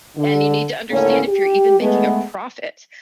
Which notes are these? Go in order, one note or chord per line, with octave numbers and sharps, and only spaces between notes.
D3
D#2 A2 D3 A#3 C#4
G4
G#3 A3 B3